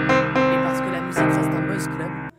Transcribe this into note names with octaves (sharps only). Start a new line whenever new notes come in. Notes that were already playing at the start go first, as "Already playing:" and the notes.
Already playing: C2 C3 D#3
C4
C4
C2 C3 D#3